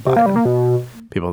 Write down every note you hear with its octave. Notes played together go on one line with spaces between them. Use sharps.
C3
A#3
G3
A#3
B2